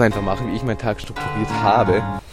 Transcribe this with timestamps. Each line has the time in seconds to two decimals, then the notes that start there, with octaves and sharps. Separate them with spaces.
0.11 C#3 C5 D#5
1.16 D3 G3 B4
1.50 A2 C#4 D4 F4 A#5
1.86 G#1 G2 G#3 G#5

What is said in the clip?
einfach mache, wie ich meinen Tag strukturiert habe.